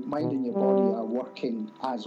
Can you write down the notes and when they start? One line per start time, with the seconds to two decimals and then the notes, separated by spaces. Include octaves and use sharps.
0.20 B2
0.52 G3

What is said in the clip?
mind and your body are working as